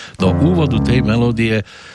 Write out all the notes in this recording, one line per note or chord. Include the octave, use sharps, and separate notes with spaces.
F2 D3
C#2